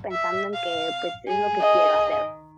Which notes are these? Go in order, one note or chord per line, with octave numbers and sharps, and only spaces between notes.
E5
F5
G#4
D#5